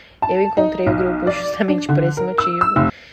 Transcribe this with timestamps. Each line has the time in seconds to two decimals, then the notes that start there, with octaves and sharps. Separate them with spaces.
0.22 A5
0.57 D#4
0.87 B1
1.27 D5
1.68 D4
1.89 D3
2.17 A#4
2.38 E6
2.61 E6
2.76 F1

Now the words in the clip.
Eu encontrei o grupo justamente por esse motivo.